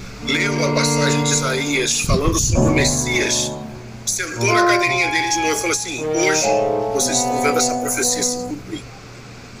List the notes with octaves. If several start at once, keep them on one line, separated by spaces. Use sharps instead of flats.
D3 A#3
D2 B2 C#5
A#2
F4
C3
G#5
D#3
G#2 A3 C#5 F5 G#5
C3 B3
B3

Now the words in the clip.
leu a passagem de Isaías falando sobre o Messias, sentou na cadeirinha dele de novo e falou assim: Hoje vocês estão vendo essa profecia se cumprir.